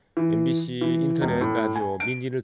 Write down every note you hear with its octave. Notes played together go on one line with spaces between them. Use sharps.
E3
E3
E1
A2
G#5
D7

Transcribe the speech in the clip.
MBC 인터넷 라디오 미니를